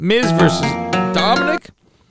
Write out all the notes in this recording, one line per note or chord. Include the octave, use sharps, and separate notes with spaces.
E3
F2
A#3
F#3
C#5
F4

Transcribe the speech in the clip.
Miz versus Dominic.